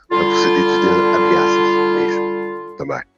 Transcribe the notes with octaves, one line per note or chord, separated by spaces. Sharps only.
D3 G3 F4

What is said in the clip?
procedidos de ameaças mesmo também.